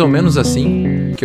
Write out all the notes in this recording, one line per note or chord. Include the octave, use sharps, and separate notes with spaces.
C#3
E2
B3
F#3
C#3